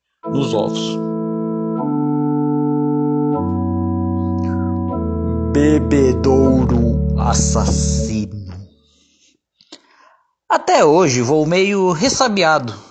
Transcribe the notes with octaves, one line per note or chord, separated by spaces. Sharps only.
E3 A3 E4 A4
D3 B3 D4 A4
F#2 F#3 B3 E4
E2 E3 A3 E4 A4
D2 D3 F#3